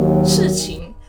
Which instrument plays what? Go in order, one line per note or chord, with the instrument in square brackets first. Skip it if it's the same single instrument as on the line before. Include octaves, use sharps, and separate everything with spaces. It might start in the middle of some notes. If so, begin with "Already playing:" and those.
Already playing: [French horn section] D#2 D#3 F#3